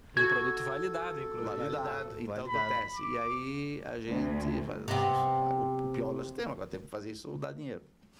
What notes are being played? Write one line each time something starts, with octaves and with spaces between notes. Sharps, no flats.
F#4 A4 G#6
B5
D6
D2
C3 B3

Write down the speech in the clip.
Um produto validado, inclusive. Validado. validado. Então validado. acontece. E aí a gente faz o, pior do sistema, agora tem que fazer isso dar dinheiro.